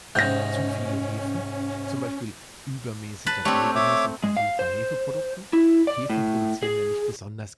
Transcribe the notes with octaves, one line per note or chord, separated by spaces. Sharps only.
G#2 C3 G#3 C#4 G6 A#6
B4 A5 B5
A3 C4 D4 G4 C#5
C#5 E5 D6
G#3
F5
C5
E4
D5
A2
G#4